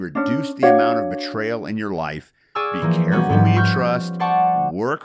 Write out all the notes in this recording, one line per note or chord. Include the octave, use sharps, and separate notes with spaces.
C#4 D4
D4 F#4 C#5 F5
G#4 D5 G#5 C#6 E6 F6
E3 F3 A#3
G3 A#3 B3 C#4 F#4
G#2 F3 G3 B3
B5 C#6 F6 G6
C5 D5 F#5 A5 C#6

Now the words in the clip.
reduce the amount of betrayal in your life, be careful who you trust, work